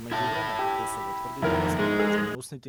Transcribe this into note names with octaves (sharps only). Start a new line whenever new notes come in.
E4 E5 A5
G4
F2 D#3 E4 A#4
G#2 G#3
G#4